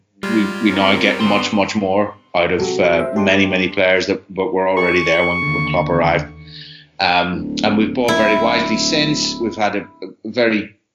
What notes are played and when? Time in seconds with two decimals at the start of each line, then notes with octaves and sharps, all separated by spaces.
0.23 G3 G#3 F4
0.65 C4 C#4 A#4
1.19 D3 B3 G5 C6
2.58 C3 F#3 A4
2.99 C5 E5
3.16 G#3 D4 G4 C6
4.77 G#4 C#6
5.42 D#2 D3
7.33 D1
8.08 D1 E4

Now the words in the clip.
we we now get much much more out of uh, many many players that but were already there when when Klopp arrived. Um, and we've bought very wisely since. We've had a, a, very